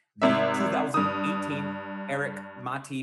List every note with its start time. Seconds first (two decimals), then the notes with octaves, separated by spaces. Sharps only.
0.22 G#1 C3 E5
0.94 G2 D#6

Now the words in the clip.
the 2018 Erik Matti